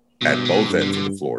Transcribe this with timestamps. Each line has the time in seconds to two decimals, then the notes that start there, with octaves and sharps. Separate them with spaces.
0.21 G2 B2
0.45 G#2
0.69 G2
0.82 D3
0.93 D3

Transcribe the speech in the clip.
at both ends of the floor.